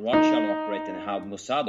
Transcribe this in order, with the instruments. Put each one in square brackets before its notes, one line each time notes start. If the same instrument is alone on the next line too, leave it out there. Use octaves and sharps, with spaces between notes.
[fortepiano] D#4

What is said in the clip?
Rothschild operate and how Mossad